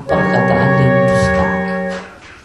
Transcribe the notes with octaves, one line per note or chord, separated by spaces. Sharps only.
F#3 G4 A#4 C#5